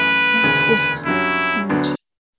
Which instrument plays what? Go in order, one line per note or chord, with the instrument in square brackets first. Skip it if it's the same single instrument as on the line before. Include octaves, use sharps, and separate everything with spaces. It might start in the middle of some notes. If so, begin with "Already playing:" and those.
Already playing: [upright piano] F#2 E3 A3 [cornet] B4
[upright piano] E1 D2 C#3
[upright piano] G2 F#3 C#4 [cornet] E4
[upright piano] D2 D3 F#3 B3 D4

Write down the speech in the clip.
ja, Frust und